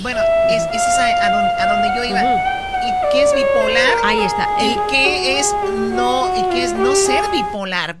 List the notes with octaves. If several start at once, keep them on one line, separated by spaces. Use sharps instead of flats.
E5
F5
F5
F#5
F#5
G5
F#5
D5
C#5
C5
A#4
G#4
G#4
F#4
G#4
G4
F#4
F#4
F4
G4
G#4